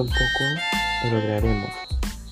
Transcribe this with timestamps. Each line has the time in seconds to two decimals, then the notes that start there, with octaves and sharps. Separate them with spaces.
0.12 G6 A#6
0.57 F5 A5
1.13 C4
1.44 F#4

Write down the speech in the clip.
en poco lo lograremos.